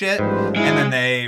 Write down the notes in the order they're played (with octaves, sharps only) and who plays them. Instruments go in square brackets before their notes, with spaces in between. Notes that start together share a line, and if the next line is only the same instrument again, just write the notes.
[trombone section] A1 F3 G3 [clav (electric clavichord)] G#2 [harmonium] G4 B4 C5
[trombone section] F#3 D4 E4 [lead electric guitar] G#3 [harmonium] D#5 F5 G#5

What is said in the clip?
it and then they